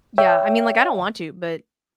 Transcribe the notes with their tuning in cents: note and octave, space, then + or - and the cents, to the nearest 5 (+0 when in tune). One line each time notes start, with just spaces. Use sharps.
C#5 +25 E5 +10 G5 +0